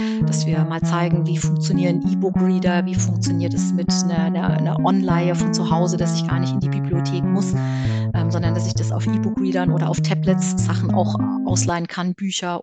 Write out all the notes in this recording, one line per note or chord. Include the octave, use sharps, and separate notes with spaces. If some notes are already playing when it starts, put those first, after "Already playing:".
Already playing: A3
D#3
E3
E3
D#3
D#3
C#4
F#3
F#3
F#3
A2
C#4
F#3
F#3
F#3
D#3
C4
E3
A3
E3
E3
C3
C#3
C#3
F#3
C3
A2
A2
A2
A2
A3
C4
D#3
D#3
F#3
A2
G#3
C4
A2